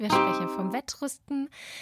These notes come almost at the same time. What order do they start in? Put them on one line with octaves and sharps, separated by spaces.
D#4 C4 G4